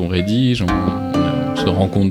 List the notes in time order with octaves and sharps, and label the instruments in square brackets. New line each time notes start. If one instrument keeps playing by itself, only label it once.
[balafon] D#5
[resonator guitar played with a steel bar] G#2 [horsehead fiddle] C4 [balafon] F5 C6
[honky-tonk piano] D3 [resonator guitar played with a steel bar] D5
[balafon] E3 A#3 A4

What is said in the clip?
on rédige on, on, a- on se rend compte